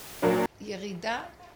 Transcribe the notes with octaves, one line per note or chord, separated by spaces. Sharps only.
A#2 F#3 A#3 D4